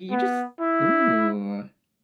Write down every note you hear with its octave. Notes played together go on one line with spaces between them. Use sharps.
B3
E4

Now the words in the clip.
you just ooh,